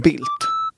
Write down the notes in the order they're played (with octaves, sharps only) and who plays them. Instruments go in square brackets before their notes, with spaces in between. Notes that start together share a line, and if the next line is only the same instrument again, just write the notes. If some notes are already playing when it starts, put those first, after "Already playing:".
[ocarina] D6
E6